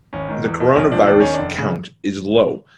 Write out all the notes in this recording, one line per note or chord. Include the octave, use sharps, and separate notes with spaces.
G#1 C#4
G#2 D#3
E2
B2
A#1 C#4
A#2 F3 D4
D#2 D4
D#3 C#4
F1 D4
C#3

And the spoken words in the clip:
the coronavirus count is low.